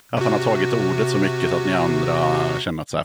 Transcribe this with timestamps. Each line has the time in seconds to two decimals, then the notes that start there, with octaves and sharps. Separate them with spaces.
0.17 C3 F#4